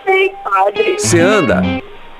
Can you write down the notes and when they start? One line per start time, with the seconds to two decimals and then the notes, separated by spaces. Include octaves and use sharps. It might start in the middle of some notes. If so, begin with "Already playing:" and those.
0.76 G#4
1.04 A2
1.19 C4
1.32 C#5
1.50 F#2
1.63 C4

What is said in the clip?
Sim, padre. Você anda?